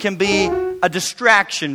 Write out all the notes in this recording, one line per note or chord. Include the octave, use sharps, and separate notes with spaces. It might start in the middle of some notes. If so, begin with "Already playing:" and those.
G#4
D#4
G#4
F4
F#4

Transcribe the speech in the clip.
can be a distraction.